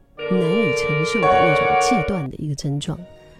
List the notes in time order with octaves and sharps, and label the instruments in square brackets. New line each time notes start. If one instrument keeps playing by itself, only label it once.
[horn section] D3 A#4 D5
[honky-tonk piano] C#5 [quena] F#5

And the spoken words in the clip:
难以承受的那种戒断的一个症状。